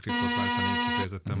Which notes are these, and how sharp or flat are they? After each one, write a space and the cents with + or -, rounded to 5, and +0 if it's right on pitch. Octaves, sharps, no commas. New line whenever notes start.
B3 -40